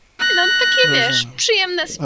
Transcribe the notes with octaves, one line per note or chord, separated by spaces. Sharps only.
F#6 A#6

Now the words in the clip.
No takie, wiesz, przyjemne,